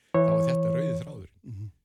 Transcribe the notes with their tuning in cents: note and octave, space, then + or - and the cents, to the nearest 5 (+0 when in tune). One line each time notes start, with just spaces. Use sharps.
E3 +10 C#5 -20